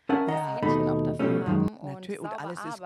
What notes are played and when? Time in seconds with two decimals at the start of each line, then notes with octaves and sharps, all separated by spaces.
0.09 C#4 A#4 E5 F#5 G#5 A5
0.28 D#5 F#5 A#5
0.63 D#2 B2 A3 D#4 B5
1.19 B2 D3 F3 G3 A3 C#4
1.46 F#2 D#3 G#3